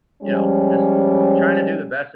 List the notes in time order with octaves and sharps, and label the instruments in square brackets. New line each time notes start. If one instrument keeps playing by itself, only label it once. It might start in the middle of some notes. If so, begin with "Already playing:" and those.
[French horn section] F3 G3 G#3 C#4